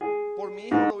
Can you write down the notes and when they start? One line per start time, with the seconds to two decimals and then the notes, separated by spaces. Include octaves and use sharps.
0.01 G#4
0.71 G#2